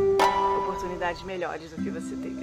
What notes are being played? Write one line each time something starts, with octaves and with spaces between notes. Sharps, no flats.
G3 A4 B5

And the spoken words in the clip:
Oportunidades melhores do que você teve.